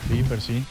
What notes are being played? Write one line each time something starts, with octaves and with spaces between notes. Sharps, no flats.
D#3
A2
C3
B3